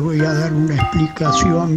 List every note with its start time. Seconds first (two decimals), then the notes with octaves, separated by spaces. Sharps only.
0.20 D#4 F4 G6
0.79 G5 D#6 F7
1.25 D#3 G3 C4 F5 D6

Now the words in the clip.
voy a dar una explicación